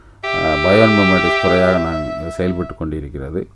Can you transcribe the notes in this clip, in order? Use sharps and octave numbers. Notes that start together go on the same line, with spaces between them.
G4 E5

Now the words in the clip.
பயோன்மெமேட்டிக்ஸ் துறையாக நாங்கள் செயல்பட்டு கொண்டிருக்கிறது.